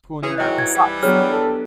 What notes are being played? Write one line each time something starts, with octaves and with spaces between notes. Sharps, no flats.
C#4 E4 G#4 B4
G#2 F#3 D#5 G5
G#6
E3 F3 G3
F#3 B3 D4 G4 G#4 C#5 F6
A4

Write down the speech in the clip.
con, con Sykes